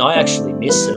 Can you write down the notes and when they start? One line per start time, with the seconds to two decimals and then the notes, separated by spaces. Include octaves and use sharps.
0.15 D3 A3 C4 D5
0.69 E3 G3 B3 B4